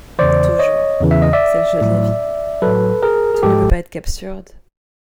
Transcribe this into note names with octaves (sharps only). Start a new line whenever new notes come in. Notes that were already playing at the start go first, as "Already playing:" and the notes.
E2 C#3 E3 C5 D5
C#5 D#5
E2 C#3 E3
E5
D#5
D5 E5
A2 F#3
A2 F#3 A4 B4
G#4 A#4
G#4
G#2 F3 G#3 G4 A4